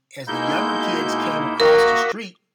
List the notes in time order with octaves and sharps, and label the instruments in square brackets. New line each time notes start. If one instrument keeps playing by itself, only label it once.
[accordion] B2 G#3 G6 [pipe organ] A#3 D#4 E4
[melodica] A#3 F#4 A#5 [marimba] A#4 [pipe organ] E5 F#5 D#6